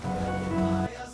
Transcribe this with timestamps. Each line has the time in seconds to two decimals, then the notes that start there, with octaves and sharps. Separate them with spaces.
0.03 F#1 B3
0.27 F#4
0.50 F#2 F#3 E4